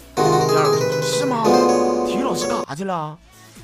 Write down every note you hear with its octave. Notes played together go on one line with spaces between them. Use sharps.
C3 D#3 G#3 F#4
F4
F#4
A#4
G#4
G4
G#4
A#4
B4
B4
B4
B4
D2 D3 F3 G#3 B3
C5
C#5
C#5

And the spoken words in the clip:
啊。第二个说说是吗？体育老师干啥去了？